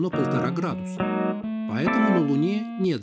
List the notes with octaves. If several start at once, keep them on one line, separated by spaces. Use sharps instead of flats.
C#3 F#3 A#3 D#4
F3
F#3
F#3 G#3 A#3 D#4
A3
G3 A#3 C4 E4 A4 D5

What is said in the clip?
на полтора градуса, поэтому на Луне нет